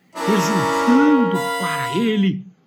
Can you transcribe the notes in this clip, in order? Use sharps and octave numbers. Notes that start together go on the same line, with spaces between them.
F#3 C#4 D4 E4 A#4
F5 B5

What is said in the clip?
exultando para Ele